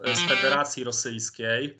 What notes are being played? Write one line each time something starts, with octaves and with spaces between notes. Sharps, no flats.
A#2
F3
G3